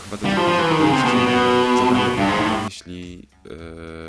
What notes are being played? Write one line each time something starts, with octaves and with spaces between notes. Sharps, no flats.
G3
F3
F3
E3
D#3
C#3
C3
B2
B2
B2
B2
G2
G#2
A2